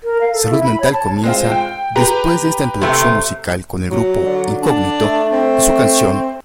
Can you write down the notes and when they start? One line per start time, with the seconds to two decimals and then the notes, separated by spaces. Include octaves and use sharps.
0.04 A#4
0.21 F5
0.33 A4
0.50 E4
0.63 B5
0.80 C#5
0.93 A5
1.23 G#3 C4 F4
1.52 G5
1.96 G4 B4 A#5
2.82 C3 A3
3.91 F#3
4.26 D3
4.62 D4
5.03 A3
5.32 C4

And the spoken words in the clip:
Salud mental comienza después de esta introducción musical con el grupo Incógnito y su canción